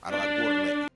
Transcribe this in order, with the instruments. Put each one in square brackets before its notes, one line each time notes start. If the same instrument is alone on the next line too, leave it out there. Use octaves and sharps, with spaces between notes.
[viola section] D4